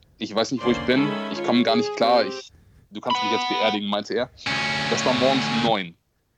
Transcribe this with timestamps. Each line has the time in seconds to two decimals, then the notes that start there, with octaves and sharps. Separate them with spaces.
0.59 D3 A#3 C#4 C5 D5 C6
0.93 D#3 G#3 C#4 A4 E5 B5
1.35 F4 C#5
1.66 G#4
1.99 C4 G4
3.10 F#5 B5
4.47 D2 C#4